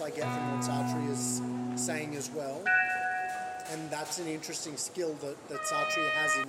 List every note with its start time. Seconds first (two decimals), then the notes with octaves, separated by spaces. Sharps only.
0.21 B2 B3
2.66 F#5 F#6 G#6 A#6 D7 E7
5.56 D#5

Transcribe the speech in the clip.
I get from what Satria is saying as well. And that's an interesting skill that, that Satria has in